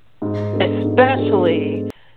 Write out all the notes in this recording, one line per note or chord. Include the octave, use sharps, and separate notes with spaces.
G#2
G#3 B3 D4 A4
G#2
G#3 B3 D4 A4
G#2